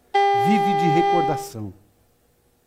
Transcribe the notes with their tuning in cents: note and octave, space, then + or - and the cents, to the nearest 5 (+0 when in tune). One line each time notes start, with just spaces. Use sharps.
G4 +35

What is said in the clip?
Vive de recordação.